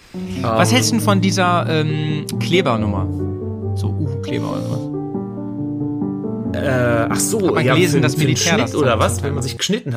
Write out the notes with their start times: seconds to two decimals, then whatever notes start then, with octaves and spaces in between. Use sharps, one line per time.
0.14 G2 F#3
0.36 C3
0.58 A2 A3
0.79 D#3
1.02 A2 D4
1.23 G3
1.45 A#2 G3
1.66 A#3
1.89 G4
2.10 G3
2.32 A#2 G3
2.54 C4
2.76 F#2 D#4
2.97 D3
3.19 G2 F#4
3.41 A3
3.62 G2 G4
3.84 G3
4.06 A#4
4.28 D4
4.50 C4
4.71 D3
4.93 A#2 G4
5.14 G3
5.37 D4
5.58 D3
5.80 D3
6.01 G3
6.24 A#2 A3
6.45 F#2
6.67 D4
6.90 D3
7.10 A2 G3
7.32 G2
7.55 A#2 D4
7.76 D3
7.97 G2 F#4
8.20 G3
8.41 A4
8.63 C4
8.84 F#2 A#3
9.07 A#2
9.28 A#2